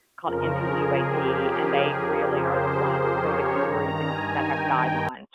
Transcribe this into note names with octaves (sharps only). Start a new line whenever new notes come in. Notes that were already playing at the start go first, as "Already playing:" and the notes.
F2 C#3 F3 A#4
G#4
G4
G#4
C5
C5
C#5
G2 D#3 A#5
G#5
G5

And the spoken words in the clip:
called NPUAP, and they really are the ones, they're the gurus and, that have guidelines